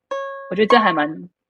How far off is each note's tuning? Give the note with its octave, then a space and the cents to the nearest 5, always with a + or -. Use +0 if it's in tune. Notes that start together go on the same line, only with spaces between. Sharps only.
C#5 -20
C#6 -25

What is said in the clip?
我觉得这还蛮